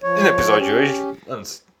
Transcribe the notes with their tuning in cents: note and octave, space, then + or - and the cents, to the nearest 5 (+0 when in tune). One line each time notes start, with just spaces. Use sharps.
F3 +0 C#5 +0
C#4 +5 G4 +0